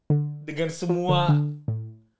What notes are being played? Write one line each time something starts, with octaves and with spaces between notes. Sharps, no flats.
D3
F3
D3
D3
A2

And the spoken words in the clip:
dengan semua